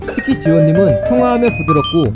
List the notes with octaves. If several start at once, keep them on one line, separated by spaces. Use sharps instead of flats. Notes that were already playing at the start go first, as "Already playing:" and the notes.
A#6
D5
D5
D#5
F5
D#7
D6
G7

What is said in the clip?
특히 지호님은 평화하며 부드럽고